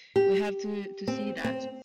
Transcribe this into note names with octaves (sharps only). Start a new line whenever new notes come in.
G4
C4
C4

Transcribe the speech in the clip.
we have to, to see that